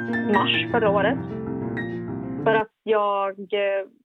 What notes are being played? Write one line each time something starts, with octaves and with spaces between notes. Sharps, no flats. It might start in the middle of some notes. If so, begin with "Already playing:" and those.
Already playing: A#2 G6
A#3
A6
A#3
A#6
A#2
E3 A6
F2
F2
C3
C2
A3
C2
A#2
F3 A#6
F3
C2
C4
D3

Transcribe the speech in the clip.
mars förra året. För att jag eh,